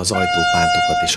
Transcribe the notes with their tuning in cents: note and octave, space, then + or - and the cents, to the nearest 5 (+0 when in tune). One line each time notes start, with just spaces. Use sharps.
F5 +30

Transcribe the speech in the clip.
az ajtópántokat és